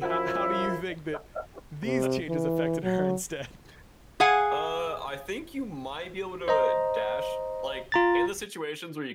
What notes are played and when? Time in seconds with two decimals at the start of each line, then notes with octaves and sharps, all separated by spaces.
0.01 F#2 F3 E4
1.85 C3
2.29 E3
2.83 F#3
4.20 G#4 F5 F#5 G#5
6.48 C5 D#5 A#5
7.92 F4 A#5 A6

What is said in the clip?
How, how do you think that these changes affected her instead? uh i think you might be able to dash like in the situations where you